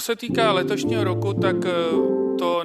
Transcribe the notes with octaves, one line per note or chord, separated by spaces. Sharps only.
D3 F3 C4 G4
A2 A3 D4 F4
F3 A3 C4
G3 C4 A4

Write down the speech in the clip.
se týká letošního roku, tak eh, to